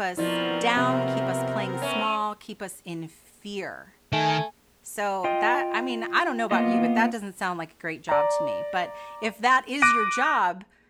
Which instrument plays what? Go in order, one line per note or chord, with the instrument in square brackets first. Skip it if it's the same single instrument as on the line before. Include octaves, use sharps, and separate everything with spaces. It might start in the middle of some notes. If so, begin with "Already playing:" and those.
[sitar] B2 F3 [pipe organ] B3 C4 A#4 [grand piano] E4 [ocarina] D5
[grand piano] C3 [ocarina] E5
[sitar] C#4 [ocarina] E5
[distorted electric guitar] D#3 [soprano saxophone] A3 [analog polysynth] G#5
[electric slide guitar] F4 D#5 G5
A#3 B3 F4 D#5
[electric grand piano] D5 A#5
D6 F#6 A#6 D7 D#7